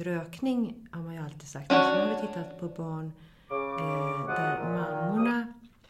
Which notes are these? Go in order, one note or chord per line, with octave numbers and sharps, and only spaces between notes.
C#4 D4 F#4 C#5
C#3 D6
F3 F#3 G#3 F4 F#5 D#6
A#2
A#2 D#3
D2 F3 G3 D#6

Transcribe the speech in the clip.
rökning, har man ju alltid sagt. Men sen har vi tittat på barn eh, där mammorna